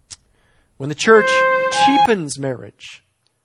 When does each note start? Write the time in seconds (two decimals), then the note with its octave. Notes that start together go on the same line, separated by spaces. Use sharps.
1.14 C5
1.74 G#5